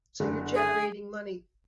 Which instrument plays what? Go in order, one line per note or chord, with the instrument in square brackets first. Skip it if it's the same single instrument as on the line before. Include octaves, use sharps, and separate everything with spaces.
[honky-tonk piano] F#1 D3
[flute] G#4